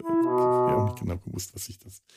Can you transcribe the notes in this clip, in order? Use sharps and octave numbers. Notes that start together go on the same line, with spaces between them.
E4
B2